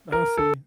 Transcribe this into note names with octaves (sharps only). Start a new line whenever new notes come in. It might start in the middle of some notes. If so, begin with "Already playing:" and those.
A#4
A4